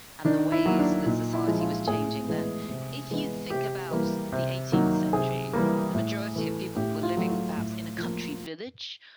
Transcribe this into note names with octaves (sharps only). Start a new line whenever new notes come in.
D#3 D4
E4
F#3 A#3
D4
A#2 D#4
E4
F3 G#3
F4
A2 G#4
E3 G#3 B3
C3
E3 G#3 B3
C3 G4
E3 G3 A#3
C3
D#3 F#3 A#3
C3 G#4
E3 G3 A#3
A2
E3 A3
A2 G4
F4
F#3 A3
F4
A2
F3 A#3